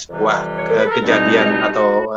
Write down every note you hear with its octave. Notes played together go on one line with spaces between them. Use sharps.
F2 C3 E3 G3
C#5
C5
B4
A4
A#4
E2 B2 G3 C4 D#4 A4
G#4
G4
G4
G4
F#4